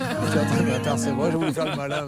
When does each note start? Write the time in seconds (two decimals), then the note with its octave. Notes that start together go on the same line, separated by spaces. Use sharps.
0.11 D#4
0.16 G#2 D#3 F4
0.34 C#4
0.52 A#3
0.69 A#3
0.86 A#3
1.03 C#4
1.20 A#3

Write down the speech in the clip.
Je suis en train de m'apercevoir, je voulais faire le malin.